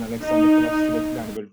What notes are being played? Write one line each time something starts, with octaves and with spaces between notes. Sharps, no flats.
D#4